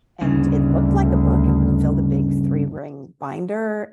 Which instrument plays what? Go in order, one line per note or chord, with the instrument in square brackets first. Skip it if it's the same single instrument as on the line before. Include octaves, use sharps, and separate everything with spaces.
[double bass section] D2 [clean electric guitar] G2 C#3